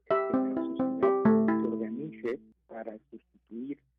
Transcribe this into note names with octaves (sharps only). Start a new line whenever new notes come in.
G4 E5
C4
E4
C4
G4
A3
E4